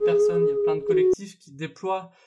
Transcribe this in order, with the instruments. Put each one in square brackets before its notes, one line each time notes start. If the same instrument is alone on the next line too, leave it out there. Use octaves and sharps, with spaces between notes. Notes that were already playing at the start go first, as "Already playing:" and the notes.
Already playing: [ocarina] G#4
G#4
F#4